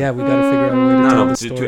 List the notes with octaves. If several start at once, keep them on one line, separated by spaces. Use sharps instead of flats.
C#4
C4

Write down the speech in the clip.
Yeah, we got to figure out a way to no, tell no, the to, story.